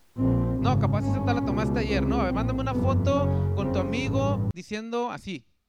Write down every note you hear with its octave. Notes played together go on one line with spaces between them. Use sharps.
A#1 A#2 C4
G#1 F#2 C#3
G#1 G2 C#4
C#2 B2
C#2 C3
A#1 A2 C4
G1 F2 C3 B3
F#1 F#2 C#3 C#4
F#1 F2 C#3 C4
A1 G2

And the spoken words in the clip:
No, capaz esa te la tomaste ayer, ¿no? A ver, mándame una foto con tu amigo diciendo así,